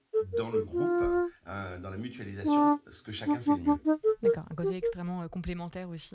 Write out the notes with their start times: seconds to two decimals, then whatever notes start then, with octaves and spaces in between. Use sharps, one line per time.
0.14 A4
0.33 A#4
0.53 A4
0.73 F4
2.44 D#4
2.48 D4
3.26 D4
3.46 D4
3.65 D4
3.85 D#4
4.04 A4
4.24 A#4
4.63 G4
4.82 A#4